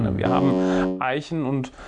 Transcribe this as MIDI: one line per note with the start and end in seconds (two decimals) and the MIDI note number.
0.25 0.98 42